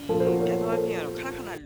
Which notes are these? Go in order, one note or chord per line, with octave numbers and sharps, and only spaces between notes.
A#2 F3 F4 A4
C5
F#4 A#4
A#4 C#5
A4 C5